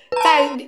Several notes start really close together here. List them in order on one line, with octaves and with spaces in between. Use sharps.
B4 A#5 A5 C6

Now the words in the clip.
在